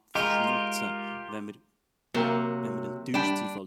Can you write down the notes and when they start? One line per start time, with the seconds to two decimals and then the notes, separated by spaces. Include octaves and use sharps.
0.15 G#3 D#4 F4 G4 A#4 C#6
2.14 C3 F#3 A#3 A#4 G5
3.14 G3 D4 G5 B5